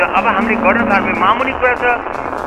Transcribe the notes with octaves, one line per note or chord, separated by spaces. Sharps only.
G#3 C#4
G#3 A#3
A#2 C#4
G#3 C#4
A#2 D#4